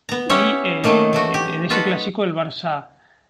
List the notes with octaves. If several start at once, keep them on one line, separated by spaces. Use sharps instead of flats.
B3 A#5
B3 C#4 E4 G4 C#5
D#3 F#3 A3 A#3 D#4
E3 A3 F#4
G4
D#4 F4 F#4 A4 B4 F#5